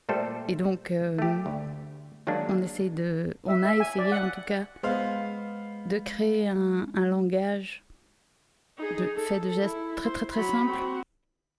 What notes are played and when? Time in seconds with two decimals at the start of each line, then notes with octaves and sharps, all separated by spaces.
0.09 A#2 G3 A3 A4 C5
1.18 A3 G4
1.46 D2
2.27 D#3 F#3 G#3 A#3 D4
3.48 E5
3.65 E5
3.80 G#5
3.98 D5
4.12 F#5
4.83 G#3 B3 C5 F5
8.78 D#4 G#4
9.16 A4
9.62 E4
10.04 C5
10.32 F#3 B5
10.65 C4 F#4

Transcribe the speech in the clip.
Et donc, euh, on, essaie de, on a essayé en tout cas de créer un, un langage de, fait de gestes très très très simples